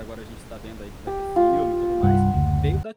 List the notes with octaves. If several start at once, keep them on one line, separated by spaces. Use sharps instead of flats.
G4
F4
C2 G2 F#5
F#1 D2